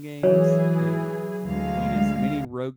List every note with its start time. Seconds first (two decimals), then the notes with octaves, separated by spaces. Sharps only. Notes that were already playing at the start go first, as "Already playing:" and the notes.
0.23 E3 F#3 G#4 C#5
1.45 D2 G#3 F5